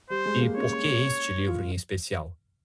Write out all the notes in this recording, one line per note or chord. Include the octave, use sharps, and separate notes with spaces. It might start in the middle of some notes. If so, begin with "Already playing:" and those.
G3 C5
G#3
A#3
C#4 C#5
F4